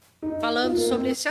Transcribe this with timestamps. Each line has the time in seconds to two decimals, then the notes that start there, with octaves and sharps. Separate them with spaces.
0.22 D#4
0.63 F4
0.77 A#3
0.90 C4